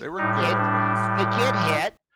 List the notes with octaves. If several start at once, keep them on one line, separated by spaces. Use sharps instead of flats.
A2 G3 D#4
D4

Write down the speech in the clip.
They were good Get- earnings. They get hit.